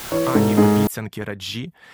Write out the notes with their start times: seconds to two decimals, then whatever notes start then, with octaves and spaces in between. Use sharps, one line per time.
0.12 E3 C#5
0.35 G#2 A4
0.57 G#2 G#4